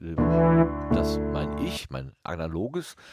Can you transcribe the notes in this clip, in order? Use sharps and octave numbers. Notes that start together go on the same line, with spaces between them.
D2 D3 E3 A3 E4
D2 D3 A3 E4